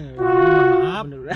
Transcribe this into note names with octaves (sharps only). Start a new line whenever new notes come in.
F4 F#4